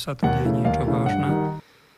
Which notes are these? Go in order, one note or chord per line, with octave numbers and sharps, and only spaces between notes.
D#2 F#5
C#3 E3 A3
D#2 F5
C#3 E3 A3
G2 F#5
D#3 G3